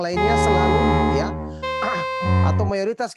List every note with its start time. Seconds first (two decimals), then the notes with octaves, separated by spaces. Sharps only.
0.17 D#2 G#4
1.63 C5
2.22 F#2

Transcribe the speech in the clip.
lainnya selalu ya atau mayoritas